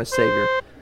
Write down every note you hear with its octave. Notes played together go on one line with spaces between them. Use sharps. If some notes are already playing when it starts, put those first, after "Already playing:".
C5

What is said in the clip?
and Savior.